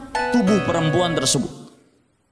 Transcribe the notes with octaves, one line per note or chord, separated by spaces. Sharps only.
B3 B4 E5 G#5 A5
B2 C4 D4 C#5 D#5 E5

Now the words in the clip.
tubuh perempuan tersebut.